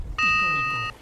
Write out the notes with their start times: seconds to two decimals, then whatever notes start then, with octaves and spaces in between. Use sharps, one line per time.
0.18 D#6 A#6 E7